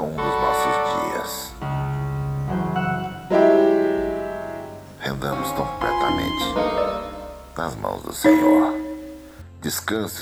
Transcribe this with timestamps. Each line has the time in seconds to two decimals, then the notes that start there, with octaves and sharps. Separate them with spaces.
0.19 F#3 F#4 A4 D5 B5
1.61 C#2
2.47 F#1 E3 F#3 C5
2.75 F#5 E6 F#6
3.30 F#3 G#3 E4 G4
5.32 D#2 C4 C#4 C#6
5.81 F4 B4 F5 G#5 B5 C6
6.09 E2 C#4 D#4
6.41 A#1 A#3 C5
6.56 G2 A3 A#3 D#4 B4 C#7
6.78 D5 E6
8.24 D#4 C#5